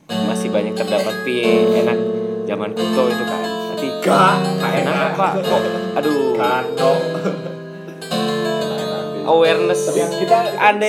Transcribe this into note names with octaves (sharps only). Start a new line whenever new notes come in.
A2 F#3 A3
G4
F#4
G4
G#4
A#2 F#3 A3
A2 F3 A3
A4
G#4
F4
E4
D#4
C3 D#3 F#3
F#4
G4
G#4
G4
A2 F3 A3 G#4
G#4
A4
A#4
C3 E3 G#3 G4
G4
D3 F3 A3 F#4
F4
E4
D#4
D#4
D3 G3
E4
F4
G#4